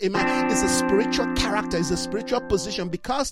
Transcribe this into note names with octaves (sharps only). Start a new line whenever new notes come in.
F3 C4 D4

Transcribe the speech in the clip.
amen, is a spiritual character, is a spiritual position because